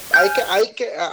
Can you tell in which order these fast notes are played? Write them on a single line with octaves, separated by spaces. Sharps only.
G6 F6 G#5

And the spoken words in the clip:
Hay que, hay que,